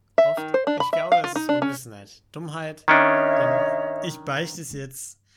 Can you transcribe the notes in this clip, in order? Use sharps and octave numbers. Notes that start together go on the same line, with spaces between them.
E5
D#3
C5
D4
B5
E5
F5
F4
D#4
D4
C#4
D#3 C#4 D4 C#5 D#5 E5